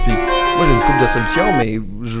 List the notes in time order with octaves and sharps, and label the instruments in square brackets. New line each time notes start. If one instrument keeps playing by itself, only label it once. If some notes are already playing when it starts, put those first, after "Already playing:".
Already playing: [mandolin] F#4
[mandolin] D4 [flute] F4
[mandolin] C5
G4
D4
[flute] D#4 [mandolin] G#5
[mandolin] D#5
A#4
F#4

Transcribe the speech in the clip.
Puis moi, j'ai une coupe de solutions, mais